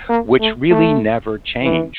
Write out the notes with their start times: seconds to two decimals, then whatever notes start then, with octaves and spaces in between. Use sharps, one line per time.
0.09 A#3
0.40 A3
0.71 A3
1.63 E3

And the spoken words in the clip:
which really never change.